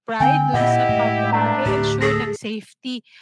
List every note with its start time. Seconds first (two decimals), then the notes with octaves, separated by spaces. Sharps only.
0.20 D3 C4 G5 G#5
0.54 A#2 E4 G4 D#5 F#5
0.89 A2 G#3
1.32 A3 B3 D4 A#5
1.66 D1 A2 G4
2.01 G#4 A4 A#6